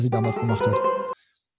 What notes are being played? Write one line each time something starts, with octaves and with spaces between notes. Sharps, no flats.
G4
G#4
A4
A#4
B4
C5
C5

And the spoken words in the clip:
sie damals gemacht hat.